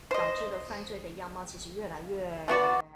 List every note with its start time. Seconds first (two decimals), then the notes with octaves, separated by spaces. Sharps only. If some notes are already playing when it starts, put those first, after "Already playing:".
0.11 C5 D#5
2.48 A3 B3 F#4 D5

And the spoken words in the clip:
导致了犯罪的样貌其实越来越